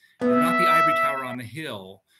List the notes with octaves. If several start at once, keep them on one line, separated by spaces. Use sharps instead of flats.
B3 E5